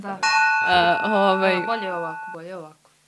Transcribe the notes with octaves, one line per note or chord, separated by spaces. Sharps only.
A5 C#6 F#6 A#6 D#7 E7